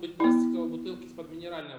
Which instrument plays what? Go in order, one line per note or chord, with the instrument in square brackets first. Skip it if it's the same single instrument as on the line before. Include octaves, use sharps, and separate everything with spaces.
[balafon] B3 E4